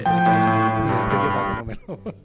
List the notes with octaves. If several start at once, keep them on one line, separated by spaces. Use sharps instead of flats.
F3 G5
A2
A2
A2
G2
G2
G2